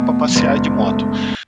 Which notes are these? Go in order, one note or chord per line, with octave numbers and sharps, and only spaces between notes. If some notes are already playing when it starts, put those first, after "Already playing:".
Already playing: E2 B2 A3
F#3
F#1 G#3
A3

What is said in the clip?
para passear de moto.